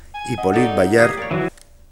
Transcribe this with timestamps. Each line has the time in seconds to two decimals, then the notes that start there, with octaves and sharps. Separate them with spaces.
0.14 G#5
0.38 D#5 F#5
0.53 D#4 A4 C#5 D5
0.98 D#4 G4 D#5 G#6 B6 C7
1.17 A#3 C#5 D5
1.31 E3 F#3 E4 F#4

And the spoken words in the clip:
Hippolyte Bayard,